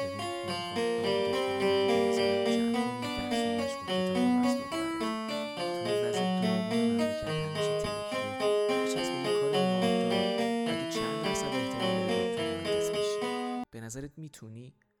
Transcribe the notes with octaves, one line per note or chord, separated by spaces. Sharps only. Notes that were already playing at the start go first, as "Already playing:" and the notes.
Already playing: C#4
F4
F3
A#3
G3
C4
G3
A#3
G3
A#3
B3
D4
A#3
C#4
F#3
B3
C#4
E4
A3
D4
F3
G#3
F#3
A3
A#3
D#4
D#3
G#3
G#3
C4
G#3
C4
F3
G#3
F#3
A#3
G3
A#3
E3
A3
G3
C4
F#3
A#3
E3
G#3
G#3
B3